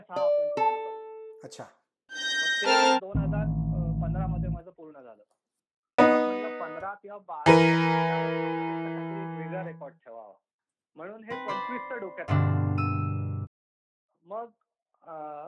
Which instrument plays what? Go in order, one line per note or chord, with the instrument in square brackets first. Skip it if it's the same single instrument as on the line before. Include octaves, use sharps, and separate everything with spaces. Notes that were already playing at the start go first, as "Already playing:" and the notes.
[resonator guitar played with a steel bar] D5
A4
[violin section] G6 A#6
C4 A#4 A5 F6
[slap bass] A1 D#3 C4
[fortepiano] B3 D#4
[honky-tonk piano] E3 A#4 B4
[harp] C4 B4
C5 D5 B5 C6
G2 B2 D3 A#3 C4 D4
E6 D#7